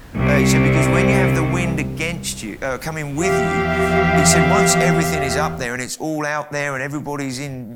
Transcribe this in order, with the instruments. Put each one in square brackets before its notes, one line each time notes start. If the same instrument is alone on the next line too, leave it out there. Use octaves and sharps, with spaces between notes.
[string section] C2 C3
[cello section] E2 F3 G4 E5 F5